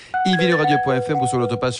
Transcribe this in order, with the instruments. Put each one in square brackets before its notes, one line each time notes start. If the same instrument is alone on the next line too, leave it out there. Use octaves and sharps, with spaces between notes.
[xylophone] F#5 F#6
G#6
B4
A6
F#5
G#6
B4
F#5
B4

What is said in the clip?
invinoradio.fr ou sur notre page